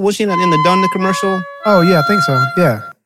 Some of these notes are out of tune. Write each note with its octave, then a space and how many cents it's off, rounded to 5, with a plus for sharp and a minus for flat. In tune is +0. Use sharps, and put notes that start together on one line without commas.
C6 -40
C#5 +30
F5 -25